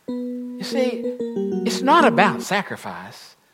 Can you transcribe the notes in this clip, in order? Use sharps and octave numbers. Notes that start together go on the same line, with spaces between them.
B3 B4
A#3 A#4
B3 B4
A#3 A#4
G3 G4
F#3 F#4
A#3 A#4